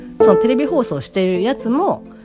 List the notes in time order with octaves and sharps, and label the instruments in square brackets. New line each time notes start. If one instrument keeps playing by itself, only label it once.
[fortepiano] A4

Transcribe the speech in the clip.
そのテレビ放送しているやつも、